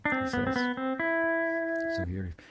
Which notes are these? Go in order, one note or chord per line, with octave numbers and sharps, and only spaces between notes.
D4
C4
B3
C4
B3
C4
E4